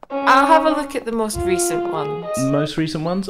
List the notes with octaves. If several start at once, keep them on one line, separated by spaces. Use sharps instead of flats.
C#4
F4
G#4
D#5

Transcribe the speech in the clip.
I'll have a look at the most recent ones. most recent ones?